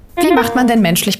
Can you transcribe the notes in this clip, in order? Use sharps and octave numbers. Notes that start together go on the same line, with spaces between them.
F4
D#4
F4
A#4
A#3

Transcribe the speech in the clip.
wie macht man denn menschlich